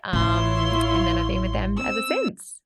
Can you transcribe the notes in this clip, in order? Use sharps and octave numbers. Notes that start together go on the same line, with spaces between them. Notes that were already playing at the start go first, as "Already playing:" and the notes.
A1 E4 F4 C#5 C6
C4 E6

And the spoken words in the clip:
Um, and then I've been with them ever since.